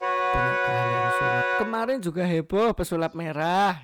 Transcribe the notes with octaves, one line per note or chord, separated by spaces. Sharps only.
F#4 B4 C#5 F#5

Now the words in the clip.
punya keahlian sulap. Kemarin juga heboh pesulap merah.